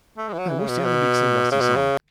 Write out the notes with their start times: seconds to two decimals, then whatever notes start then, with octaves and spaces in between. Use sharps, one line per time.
0.18 A3
0.28 G#3
0.33 E3
0.39 F#3
0.48 E3
0.59 C#3
0.68 B2
0.79 C#3
0.85 B2
1.51 C#3
1.61 B2
1.76 C#3